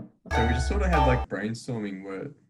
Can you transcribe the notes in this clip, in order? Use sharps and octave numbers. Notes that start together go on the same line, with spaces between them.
D#2 E4 A4 F#5
C2
G3 A#3 A4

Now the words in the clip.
so we just sort of had like brainstorming We're,